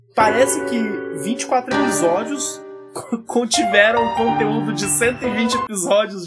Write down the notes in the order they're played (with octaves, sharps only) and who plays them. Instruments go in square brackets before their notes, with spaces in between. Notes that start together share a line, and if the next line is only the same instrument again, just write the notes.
[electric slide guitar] C#4 F#4 G4 A4 B4 C#5
[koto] D4 D#4 G4
[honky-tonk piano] F5
D5
A#5
G5
D3
E7
E7
B3
C6